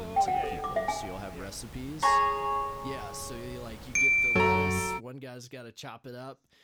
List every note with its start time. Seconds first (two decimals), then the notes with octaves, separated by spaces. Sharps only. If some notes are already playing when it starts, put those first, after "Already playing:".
0.16 G5
0.28 F#5
0.43 A4
0.64 D6
0.76 E5
0.88 G#5
2.03 G#4 C#5 A#5
3.95 D7
4.35 F#2 F#4 A4 C#5 A#5